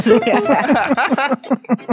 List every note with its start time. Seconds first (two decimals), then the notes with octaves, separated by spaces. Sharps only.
0.10 A4
0.22 F5
0.34 G#4
0.45 E5